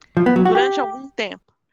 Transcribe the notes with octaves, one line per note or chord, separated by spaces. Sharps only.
F3
B3
F#3
F#4
G4